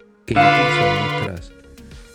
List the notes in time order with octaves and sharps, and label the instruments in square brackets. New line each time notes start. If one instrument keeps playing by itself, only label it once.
[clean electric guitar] D3 [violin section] F4 B4 [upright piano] F5